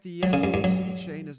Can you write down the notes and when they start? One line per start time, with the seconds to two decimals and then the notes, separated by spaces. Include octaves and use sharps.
0.23 F#3
0.33 C#3
0.44 G2
0.54 G2
0.64 F#3